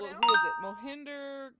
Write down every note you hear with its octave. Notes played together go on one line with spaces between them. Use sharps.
A#5
D#6
G6